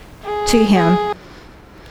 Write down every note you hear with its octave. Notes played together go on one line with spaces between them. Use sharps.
G#4
G#4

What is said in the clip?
to Him.